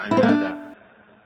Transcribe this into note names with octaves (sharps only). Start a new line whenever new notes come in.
E4
C4
A#3
D4